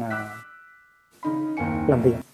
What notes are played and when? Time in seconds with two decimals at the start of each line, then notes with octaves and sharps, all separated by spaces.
0.10 D6 E6 F#6 B6
1.23 C#3 D#4 B5
1.57 F#1 D#2 A#3 C4 G#5 C#7
1.88 F2 A3 A#3